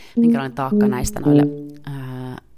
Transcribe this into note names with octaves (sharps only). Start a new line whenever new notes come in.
A#3
G#3
D3